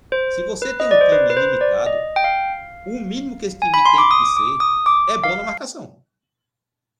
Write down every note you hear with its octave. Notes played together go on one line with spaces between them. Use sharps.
C5
B4
D#5
D5
C5
B4
B4
C5
D5
D#5
G5
F5
G#5
B5
C6
D6
D#6
D6
D#6
D6
F5